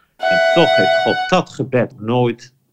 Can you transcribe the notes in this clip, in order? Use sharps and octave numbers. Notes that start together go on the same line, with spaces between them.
E5 F#5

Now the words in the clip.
En toch heeft God dat gebed nooit